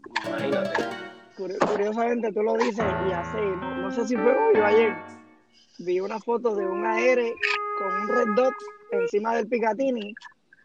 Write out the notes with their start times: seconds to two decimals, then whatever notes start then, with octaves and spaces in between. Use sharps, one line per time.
0.24 F#3 D4 E4
0.38 E3 G#3 C#4
0.52 G3 C#5 D5
0.65 E4
0.78 A#3 F4 G4
0.91 F#4
2.80 E2 A2
3.62 C4
4.15 D4 G4 A4
4.55 G#2 A#3 F#4 D5 A5
6.53 F4
7.40 G#4
8.90 A#4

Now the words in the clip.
imagínate. Curiosamente tú lo dices y hace, no, no sé si fue hoy o ayer, vi una foto de un AR con un red dot encima del Picatinny,